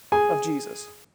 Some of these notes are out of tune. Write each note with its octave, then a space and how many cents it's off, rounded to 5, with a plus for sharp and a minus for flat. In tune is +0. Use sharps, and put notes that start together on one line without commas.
G#4 +0 G#5 +0